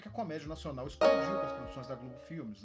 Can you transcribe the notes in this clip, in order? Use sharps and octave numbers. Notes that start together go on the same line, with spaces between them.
C#4 A#4 D#5